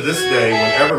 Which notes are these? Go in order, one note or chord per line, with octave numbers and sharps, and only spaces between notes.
F#4 G#6
G#4 A4 E5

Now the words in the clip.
this day, whenever